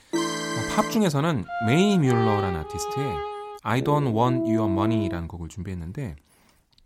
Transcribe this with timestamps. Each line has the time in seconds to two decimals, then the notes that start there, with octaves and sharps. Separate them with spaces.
0.13 E3 A3 D4 E4 C6 G6 B6
1.47 F5
2.05 G4
2.65 G#4
3.78 C#2
4.26 E4